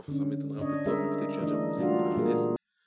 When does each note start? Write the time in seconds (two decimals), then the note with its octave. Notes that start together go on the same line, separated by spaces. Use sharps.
0.08 D3 C#4
0.59 C#4 D4 C#5 D#5
0.85 G3 G#3 G#4 A#4 E5
1.40 E3 A3 D4 D#4 D#5
1.78 G3 A3 D4 F4 F#4 F5
2.17 A#2 G#3 A#3 G#4 A#4